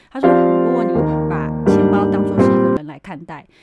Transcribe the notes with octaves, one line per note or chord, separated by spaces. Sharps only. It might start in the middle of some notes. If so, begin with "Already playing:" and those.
F3 C4 G4 D5 F5
D#2 D#3 A#3
G#2 G3 A#3 D4
A#2 G3 C4